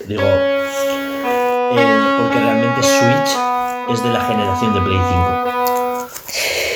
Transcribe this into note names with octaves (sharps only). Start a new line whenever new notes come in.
C#4
B3
C#4
C#4
C#4
B3
B3
B3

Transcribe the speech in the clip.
Digo, eh, porque realmente Switch es de la generación de Play 5.